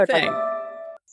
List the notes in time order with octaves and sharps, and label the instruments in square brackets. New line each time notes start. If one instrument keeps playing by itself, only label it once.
[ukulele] D5 E5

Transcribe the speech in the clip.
Totally. thing. It's